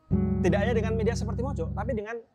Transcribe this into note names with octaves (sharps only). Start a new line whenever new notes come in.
C#2 G2 F#3 G#3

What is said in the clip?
tidak hanya dengan media seperti Mojo, tapi dengan